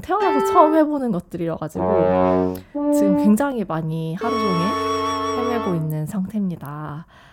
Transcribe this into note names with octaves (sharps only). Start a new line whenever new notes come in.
G4 A4 A#5 B5
F#2
D4
F#2 A4 C#6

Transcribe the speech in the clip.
태어나서 처음 해보는 것들이라 가지고 지금 굉장히 많이 하루 종일 헤매고 있는 상태입니다.